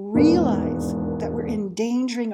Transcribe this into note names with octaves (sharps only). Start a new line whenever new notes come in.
E1 D#2 G#2 B3 D4 A#4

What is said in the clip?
realize that we're endangering